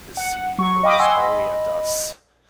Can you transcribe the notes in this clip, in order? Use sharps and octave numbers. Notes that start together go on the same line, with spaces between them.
F#5
F#3 C#6
D#5 F5 G5 B5 D6 D#6
F#5 G#5 C6 E6
D#5 B5